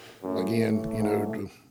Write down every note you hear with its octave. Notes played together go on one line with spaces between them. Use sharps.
F#2 A2 E3 A3
G#2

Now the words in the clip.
again, you know, the